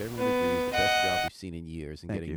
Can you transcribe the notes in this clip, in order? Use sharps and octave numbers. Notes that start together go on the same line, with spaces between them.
B3
D#5 F#5